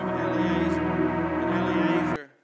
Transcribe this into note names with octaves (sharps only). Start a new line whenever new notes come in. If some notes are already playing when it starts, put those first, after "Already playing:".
Already playing: E2 B2 F#3 D#4 E4
E4
F4
E4